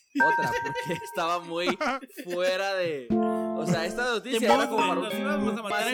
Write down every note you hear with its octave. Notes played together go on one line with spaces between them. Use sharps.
A#5 G6
A3 F4
A#4 D5 G#5
F#3 C#4 A#5 D#6
G#3 G4 C#5
G#4 A4 F5